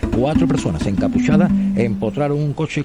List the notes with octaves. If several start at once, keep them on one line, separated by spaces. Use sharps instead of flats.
E4
D4
C4
E4
D4
C4
B3
G3
G3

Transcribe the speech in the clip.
Cuatro personas encapuchadas empotraron un coche